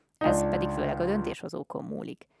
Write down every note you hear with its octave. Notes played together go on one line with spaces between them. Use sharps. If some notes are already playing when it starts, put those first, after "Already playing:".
D#4
C#2 D4